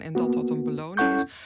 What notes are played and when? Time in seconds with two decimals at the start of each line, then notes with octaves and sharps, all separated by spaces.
0.15 A#3 B3 F#4
0.97 C#4 E4 A4 F#5 C#6 G6